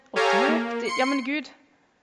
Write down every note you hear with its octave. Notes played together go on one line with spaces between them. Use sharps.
G4 A4 C#5 F5 G#5 A#5
A#3
C6 C#7